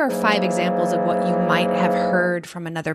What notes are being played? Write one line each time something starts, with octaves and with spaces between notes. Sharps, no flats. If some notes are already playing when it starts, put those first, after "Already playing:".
G#2 E3 F#3 A#3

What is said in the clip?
are five examples of what you might have heard from another